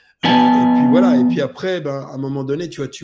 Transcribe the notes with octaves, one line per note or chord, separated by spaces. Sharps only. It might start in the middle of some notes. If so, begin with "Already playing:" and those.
F3 B3 B4 D#5 G#5 A5